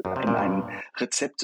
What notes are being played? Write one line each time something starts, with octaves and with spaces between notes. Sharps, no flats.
F#2
C3
A#2
G2